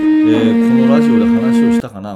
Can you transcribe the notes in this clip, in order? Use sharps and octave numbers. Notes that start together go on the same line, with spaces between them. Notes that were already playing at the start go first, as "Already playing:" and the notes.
Already playing: D#4
A#3
A#3